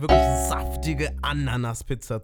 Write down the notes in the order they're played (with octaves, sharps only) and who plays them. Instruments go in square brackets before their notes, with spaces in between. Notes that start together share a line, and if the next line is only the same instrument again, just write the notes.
[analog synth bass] C2 [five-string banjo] C#4 F#4 E5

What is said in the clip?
wirklich saftige Ananaspizza